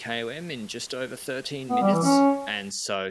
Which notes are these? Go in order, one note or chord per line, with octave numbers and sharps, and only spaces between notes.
B3
G3
E3
C#4